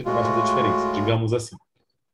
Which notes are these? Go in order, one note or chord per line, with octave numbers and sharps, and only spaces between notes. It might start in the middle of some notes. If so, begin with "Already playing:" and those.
A2 G#3 F4 F#4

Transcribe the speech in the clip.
e não vai fazer diferença, digamos assim.